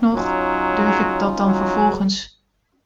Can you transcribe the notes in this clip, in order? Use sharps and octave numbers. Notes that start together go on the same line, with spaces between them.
F#3 C#4 D#4 F4
F#3